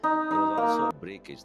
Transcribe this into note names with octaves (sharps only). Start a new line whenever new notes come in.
D#4
D#4
A#3